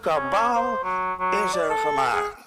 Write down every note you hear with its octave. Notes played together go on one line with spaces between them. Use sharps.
C#4
C5
F#3
F#3
D5
A4
G#4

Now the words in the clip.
kabaal is er gemaakt,